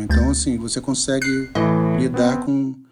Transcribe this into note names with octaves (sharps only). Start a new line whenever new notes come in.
D2 G6 A6
F#6 C7
A2 E3 D#5
B3 C4